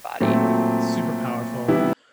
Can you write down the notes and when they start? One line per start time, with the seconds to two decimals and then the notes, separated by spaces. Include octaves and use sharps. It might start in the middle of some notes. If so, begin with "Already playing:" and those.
0.21 A#2 F#3 A3 C4
1.68 C3 E3 G3 B3 E4